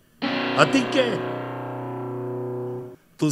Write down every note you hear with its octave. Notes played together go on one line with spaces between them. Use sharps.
B2 C#4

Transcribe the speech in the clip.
¿A ti qué? Tú